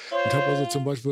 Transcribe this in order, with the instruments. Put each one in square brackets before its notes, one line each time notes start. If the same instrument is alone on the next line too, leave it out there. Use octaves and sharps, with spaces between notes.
[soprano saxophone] F4 [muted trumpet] C5 [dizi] C#5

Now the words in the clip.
und habe also zum Beispiel